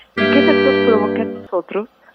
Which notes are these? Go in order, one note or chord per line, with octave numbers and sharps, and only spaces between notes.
G2 A#3 G4 E5 G#6 B6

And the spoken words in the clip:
y qué efectos provoca en nosotros,